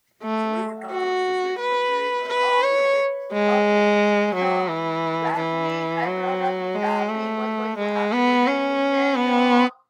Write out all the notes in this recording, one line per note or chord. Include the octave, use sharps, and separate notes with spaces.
A3
F#4
B4
B4
C#5
G#3
F#3
E3
E3
F#3
G#3
A3
G#3
B3
C#4
B3